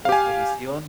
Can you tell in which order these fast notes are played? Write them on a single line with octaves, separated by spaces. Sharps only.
F5 G4 G#5